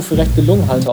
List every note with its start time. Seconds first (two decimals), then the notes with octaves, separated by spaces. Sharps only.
0.14 A#1 B2 F#3 G#3
0.34 A#2
0.56 G2
0.72 C3 F3 G#3 C4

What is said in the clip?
für recht gelungen halte,